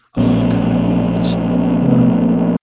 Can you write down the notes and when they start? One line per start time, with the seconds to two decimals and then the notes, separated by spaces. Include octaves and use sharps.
0.17 A#1 A2 F#3 B3 C#4
0.85 C4 D4
1.53 B3 C#4
1.87 A3 B3
2.21 A#3 C4